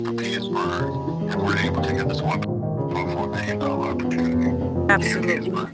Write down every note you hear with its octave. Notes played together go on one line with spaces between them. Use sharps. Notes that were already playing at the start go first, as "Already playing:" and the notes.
Already playing: A#2
A#3
G3
G3
F3
F2
C#3
C#3
E3
G#3
G2
E3
F1
D#2
F1
D3
D#3
G#2
A#1
D#3
C#3
F2
F2
G#3
G#2
G#3
C#4
F3
E1
E2
E2
E1
F1
F1
F2
E3
A3
A#2
A#2
F#3